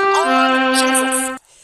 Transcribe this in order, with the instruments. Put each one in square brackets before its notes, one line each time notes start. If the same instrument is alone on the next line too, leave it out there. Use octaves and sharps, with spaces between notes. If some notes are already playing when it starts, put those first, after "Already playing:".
Already playing: [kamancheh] G4
C4